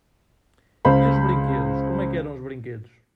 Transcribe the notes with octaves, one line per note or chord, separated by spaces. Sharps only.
C#2 C5 F5 B5